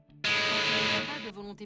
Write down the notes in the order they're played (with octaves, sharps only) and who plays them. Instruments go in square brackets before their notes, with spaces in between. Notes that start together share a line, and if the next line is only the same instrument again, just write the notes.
[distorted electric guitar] A2 G#3